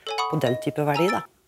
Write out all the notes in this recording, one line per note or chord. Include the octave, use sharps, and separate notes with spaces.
A4 C#5 G#5
F#5 B5 C#6 D#6
D#5
G#5 A#5 E6
E6 A6 D7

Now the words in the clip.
på den type verdi. da.